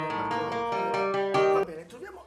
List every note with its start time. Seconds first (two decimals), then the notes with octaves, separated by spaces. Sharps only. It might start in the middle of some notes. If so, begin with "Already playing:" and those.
Already playing: D#3
0.10 A2
0.31 A#3
0.52 A#3
0.72 G3
0.94 G3
1.14 G3
1.34 D#3 G4